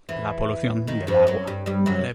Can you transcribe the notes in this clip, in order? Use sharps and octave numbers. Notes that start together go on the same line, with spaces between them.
E2 E3
D#2 D#3
F2 F3
F#2 F#3
G2 G3
G2 G3
F#2 F#3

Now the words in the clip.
la polución del agua, ¿vale?